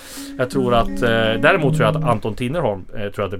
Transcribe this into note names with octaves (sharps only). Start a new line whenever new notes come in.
C#4
G3
C#4
C#4
D#3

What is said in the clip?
Jag tror att eh, däremot tror jag att Anton Tinnerholm eh, tror att det är